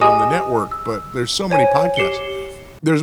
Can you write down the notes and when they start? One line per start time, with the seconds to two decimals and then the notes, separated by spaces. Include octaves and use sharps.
0.01 G4 G#4 D#5 G#5 D#6
0.71 E6
1.50 C5 C#5 G#5
1.96 G4 C7 C#7 G7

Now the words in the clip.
on the network. But there's so many podcasts. There's